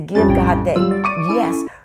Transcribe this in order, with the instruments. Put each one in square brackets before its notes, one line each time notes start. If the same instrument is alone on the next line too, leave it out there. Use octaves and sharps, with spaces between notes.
[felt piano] F2 G3 C#4 [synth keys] A6
[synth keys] A#1 A2 G5
[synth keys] G1 F#3 E6 [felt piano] G3 F4
[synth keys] D5
[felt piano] C#6 D6 D#7
[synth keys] C#4 E4 A4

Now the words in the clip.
give God that yes i-